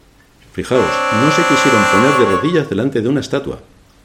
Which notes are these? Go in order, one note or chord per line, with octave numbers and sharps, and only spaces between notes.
C4 D4 C#5